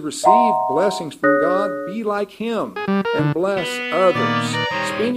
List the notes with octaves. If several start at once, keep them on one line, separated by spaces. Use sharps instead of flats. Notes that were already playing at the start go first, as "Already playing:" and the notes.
D#5 E5 F#5 A#5 C6
D4 G#4 C#5 D#6 F#6 A#6
G#4
G3
A#4
D3
B3 B4
A#2 D#3 A#3 D5
B4 D5 A#5
D#3 G3 C5 C#5 D#6